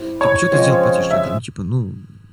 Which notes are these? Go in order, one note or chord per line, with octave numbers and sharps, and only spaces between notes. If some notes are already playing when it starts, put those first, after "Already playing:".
Already playing: G3 C4 E4
C#5
C#3 F3 G#3 C4
E5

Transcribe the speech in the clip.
типа, что ты сделал потише? Я говорю, ну, типа, ну,